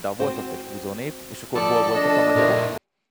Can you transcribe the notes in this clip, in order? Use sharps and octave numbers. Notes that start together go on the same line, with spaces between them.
C4 F#4 C5
D2 F3 B3 A4 D5
D4 D#5
A#2 E4 A4 A#4 F5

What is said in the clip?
de volt ott egy húzónév, és akkor hol voltak a magyarok?